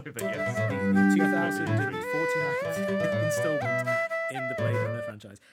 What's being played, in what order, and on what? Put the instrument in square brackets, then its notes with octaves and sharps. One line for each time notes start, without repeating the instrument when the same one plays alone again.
[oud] G3 [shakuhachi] E5
[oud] D3
[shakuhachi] E5
[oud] B2
[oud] A2 [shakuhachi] E5
[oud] G2 [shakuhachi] B4
[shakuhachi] G4
G4
[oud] A2 [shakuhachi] E4
[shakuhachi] G4
A4
B4
[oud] E3
[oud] E3 [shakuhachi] D5
[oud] G3
G3
E3
A2
B2
[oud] B2 [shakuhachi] E5 G5
[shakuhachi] E5
E5
G5
E5
[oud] A2 [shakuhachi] D5
[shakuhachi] B4
D5